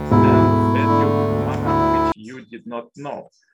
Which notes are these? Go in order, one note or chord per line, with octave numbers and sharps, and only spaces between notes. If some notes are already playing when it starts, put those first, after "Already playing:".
Already playing: D2
G#2 B2 E4
A3
D3
D2
E4